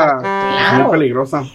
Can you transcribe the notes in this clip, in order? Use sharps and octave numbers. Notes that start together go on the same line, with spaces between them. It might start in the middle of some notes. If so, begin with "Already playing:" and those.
G3